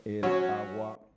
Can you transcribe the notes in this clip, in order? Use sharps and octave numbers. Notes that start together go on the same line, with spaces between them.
F#3 C#4 F#4 C#5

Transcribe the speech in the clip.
el agua